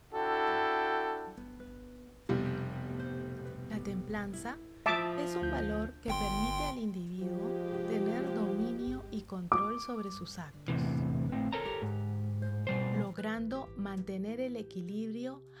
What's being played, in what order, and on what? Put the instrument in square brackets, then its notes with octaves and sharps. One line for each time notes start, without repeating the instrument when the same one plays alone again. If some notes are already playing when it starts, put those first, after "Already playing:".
[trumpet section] D4 E4 F#4 A4 G5
[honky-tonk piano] F1 B2 G3
[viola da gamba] F3 [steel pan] E5 A5 D6 [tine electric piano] D#6
[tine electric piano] D2 G6
[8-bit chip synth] G1 G5 C6
[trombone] F3 [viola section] G#3 G4
[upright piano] D6
[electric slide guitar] E2 A2 C3 E3
A2 C4
A4 A#4 C#5 A#5
G#2
B2 G3 C5